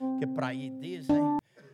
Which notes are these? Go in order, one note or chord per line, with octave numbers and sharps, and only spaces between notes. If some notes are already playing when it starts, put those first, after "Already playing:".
Already playing: C4
D4